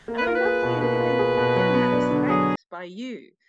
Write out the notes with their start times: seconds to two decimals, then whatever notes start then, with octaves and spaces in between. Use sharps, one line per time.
0.08 A#3
0.17 B4
0.27 F4 A#4
0.35 B4
0.45 G#4
0.63 B2
0.81 A#3 B4
1.00 F4
1.19 G#4
1.37 B2
1.56 F#3
1.74 B3
1.92 D4
2.11 D3
2.29 F#3 G#4